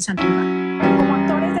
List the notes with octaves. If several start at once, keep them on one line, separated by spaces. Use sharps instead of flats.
F#3 C#4 E4
F#2 E3 G3 C#4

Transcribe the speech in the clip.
Santurbán. Como actores de